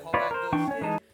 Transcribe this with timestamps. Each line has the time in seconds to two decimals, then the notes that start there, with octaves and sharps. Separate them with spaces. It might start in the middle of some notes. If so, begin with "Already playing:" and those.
0.14 F4 B4 C#5 D5
0.31 A#4 C5
0.53 E3 D4 G5 C#6
0.68 C#4 C#5
0.81 E3 G#3 D#4 A5